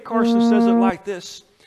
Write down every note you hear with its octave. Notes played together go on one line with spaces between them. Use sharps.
A#3